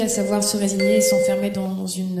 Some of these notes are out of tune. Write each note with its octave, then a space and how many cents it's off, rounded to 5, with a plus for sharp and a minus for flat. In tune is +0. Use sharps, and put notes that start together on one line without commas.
C5 -20
C5 -15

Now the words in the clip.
à savoir se résigner et s'enfermer dans, une.